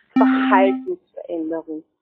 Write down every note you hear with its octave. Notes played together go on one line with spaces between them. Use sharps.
C4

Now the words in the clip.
Verhaltensveränderung.